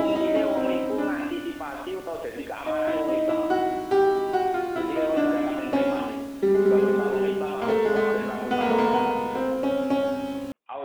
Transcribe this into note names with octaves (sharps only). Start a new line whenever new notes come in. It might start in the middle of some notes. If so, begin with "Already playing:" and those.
Already playing: C#4 D#4 E4
D#4
C#4
C4
D4
D#4
E4
D#4
E4
F#4
G4
F#4
F4
E4
D#4
D4
C#4
G3
G#3
G3
G#3
G3
G#3
G3
A#3
A3
G#3
A3
B3
A#3
A3
A#3
B3
C4
C#4
C#4